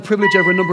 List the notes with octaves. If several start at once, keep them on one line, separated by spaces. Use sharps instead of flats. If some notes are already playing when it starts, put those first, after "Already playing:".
B5